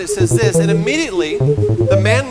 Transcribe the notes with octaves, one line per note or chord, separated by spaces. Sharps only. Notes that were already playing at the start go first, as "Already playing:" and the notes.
G#4
A2 F4
B2 F4
B2 A4
E3 B4
A4
G#4
F4
G#4
C3
D3 A4
G#2
G#4
A2
F4
A2
C5
G#2 D5
E5